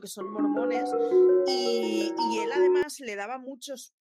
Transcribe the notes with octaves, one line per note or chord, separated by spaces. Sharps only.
G4
D4
B4
F#5
A#4
F#4
C#5
G5
A#4
E4
D5
A#5
A#4
F#4